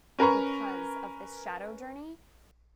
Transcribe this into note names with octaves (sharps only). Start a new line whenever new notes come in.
C#4 A#4 B4 A#5 C#6